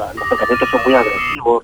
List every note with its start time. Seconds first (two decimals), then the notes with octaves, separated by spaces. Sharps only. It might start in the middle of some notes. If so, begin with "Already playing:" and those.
0.17 D6 D#6 A#6
0.38 A6
0.52 F6 D#7
0.77 C#6 D#6 E7
0.94 C#7
1.16 D#6 E6 C7 E7